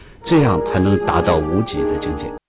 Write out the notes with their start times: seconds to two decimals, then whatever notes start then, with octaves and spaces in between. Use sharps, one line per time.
0.23 F3 G#3 D4 A#4
0.62 G#4
1.00 F3 G#3 D4
1.37 G4
1.75 D#3 A#3 D4 G#4